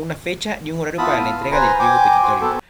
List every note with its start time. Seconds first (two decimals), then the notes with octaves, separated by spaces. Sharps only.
0.98 B3 E4 F4 A5 B5 D#6
1.18 F5
1.51 B4 C5 G#5 A#5
1.80 G5 G#5 D6
2.23 F#4 C5
2.41 B3 A4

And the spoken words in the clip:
una fecha ni un horario para la entrega del pliego petitorio,